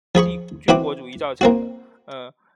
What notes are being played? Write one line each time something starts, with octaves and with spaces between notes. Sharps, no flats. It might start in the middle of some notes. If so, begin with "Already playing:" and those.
F3 G#4 B5 C#6
E3 C4 F#4 G5 B5 D6
A#3 C4 F#4